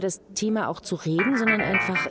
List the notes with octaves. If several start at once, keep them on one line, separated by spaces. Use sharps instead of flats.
E3 G#3 A3 C#4 A#4
F#3 G3 A3
D3 A3 D4 E4 F4 A4
C#2 C4 D4 G4
A#2 E3 F3 A3 F#4 D5
D3 F3 C4 D5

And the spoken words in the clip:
das Thema auch zu reden, sondern einfach